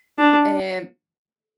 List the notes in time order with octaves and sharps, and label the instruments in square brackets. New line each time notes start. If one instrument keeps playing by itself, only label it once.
[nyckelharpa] D4